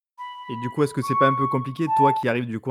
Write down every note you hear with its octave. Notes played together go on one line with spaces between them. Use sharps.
B5
C#6
A5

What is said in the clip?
Et du coup, est-ce que c'est pas un peu compliqué, toi qui arrives du coup